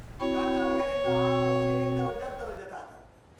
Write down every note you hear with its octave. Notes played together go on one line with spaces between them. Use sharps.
C4 E4 F#4 C#5
B2 C4 F#4